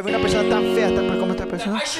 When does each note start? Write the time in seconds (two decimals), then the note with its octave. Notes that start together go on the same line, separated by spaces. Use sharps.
0.08 F#2 C4 F#4 C#5
0.33 A#3